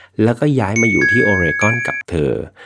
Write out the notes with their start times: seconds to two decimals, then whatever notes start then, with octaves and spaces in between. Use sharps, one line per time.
0.76 C#7
1.01 G#6
1.62 D7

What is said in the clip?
แล้วก็ย้ายมาอยู่ที่โอเรกอนกับเธอ